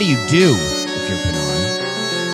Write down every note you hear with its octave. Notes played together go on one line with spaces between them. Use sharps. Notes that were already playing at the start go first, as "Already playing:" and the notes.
Already playing: D4 E5
F#3
F#3
A3 D#5
F#3
D4
F#3 C#5
D4
D4
F#3 C#5
F#3
F#3
C3 C#5
A3
F3